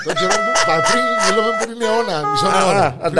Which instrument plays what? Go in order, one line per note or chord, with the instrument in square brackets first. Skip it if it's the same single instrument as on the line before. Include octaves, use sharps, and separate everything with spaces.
[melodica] E5
B4
G#4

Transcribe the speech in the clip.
Το ξέρω που πριν μιλούμε πριν αιώνα, μισό αιώνα.